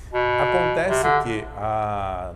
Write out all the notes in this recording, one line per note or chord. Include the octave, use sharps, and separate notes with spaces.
B2
C3
D3